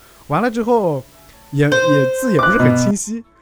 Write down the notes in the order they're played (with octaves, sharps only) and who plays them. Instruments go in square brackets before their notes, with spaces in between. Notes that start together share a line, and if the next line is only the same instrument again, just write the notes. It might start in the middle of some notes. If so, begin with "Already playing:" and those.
[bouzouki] C5
[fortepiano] D6 F#6
B2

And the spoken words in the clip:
完了之后也也字也不是很清晰，